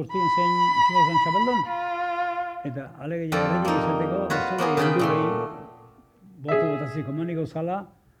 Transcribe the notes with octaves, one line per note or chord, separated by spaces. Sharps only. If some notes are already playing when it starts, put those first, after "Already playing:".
B5
F4
F2 G3 F4 A4
A#3 D#4
F4 F#4 B4 C#5
A#3 B3 F#4 G#4
C#3 F4 G#4 G5 B5
A#2 A3 C6
G#4 E5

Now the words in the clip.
urtien zein izango zen txapeldon, eta alegile erreile izateko, bertzolei heldu behi botu botatzi komuniko zala,